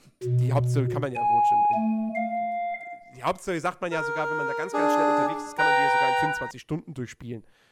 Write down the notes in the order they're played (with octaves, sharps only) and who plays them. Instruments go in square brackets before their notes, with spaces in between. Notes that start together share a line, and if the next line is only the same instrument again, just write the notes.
[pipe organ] B2
G#5
A3
F5
[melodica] A#4
D4 G#4
B4 G5 A#5